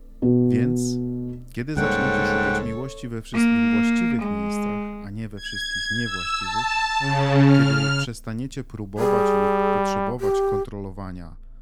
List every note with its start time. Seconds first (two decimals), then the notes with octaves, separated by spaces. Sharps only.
0.22 B2
1.77 C#2 G#2 G3 A#3 A4 C#5 F#5 G5
3.34 A#3
4.22 G#3
5.35 G#6
6.05 E6
6.38 A5
6.99 C#3
7.44 F6
8.99 G3 G#4
10.20 G4